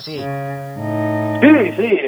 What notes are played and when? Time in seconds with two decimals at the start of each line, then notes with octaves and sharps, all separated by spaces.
0.18 C#3
0.78 A2 D#4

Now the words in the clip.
Sí. Sí, sí,